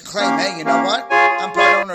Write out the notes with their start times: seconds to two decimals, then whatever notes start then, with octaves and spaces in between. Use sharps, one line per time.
0.19 A#3 C#4 G4 A#4 F5
0.64 A#3 C#4 G4 A#4 F5
1.10 F4 G#4 C#5 G#5
1.56 F4 G#4 C#5 G#5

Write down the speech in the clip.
a claim. Hey, you know what? I'm part owner